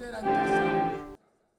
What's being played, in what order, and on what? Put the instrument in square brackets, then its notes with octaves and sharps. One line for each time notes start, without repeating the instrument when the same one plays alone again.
[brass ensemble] A1 F3 G5 [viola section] D3 G4